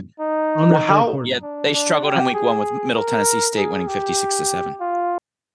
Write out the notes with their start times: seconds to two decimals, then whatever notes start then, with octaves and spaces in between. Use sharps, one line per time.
0.20 D#4
1.43 D4
1.74 D4
2.04 G4
2.34 G#4
2.95 A#4
3.57 G#4
3.87 G4
4.81 F4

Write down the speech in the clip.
games. On their Well, how- Yeah, they struggled in week one with Middle Tennessee State winning 56 to 7.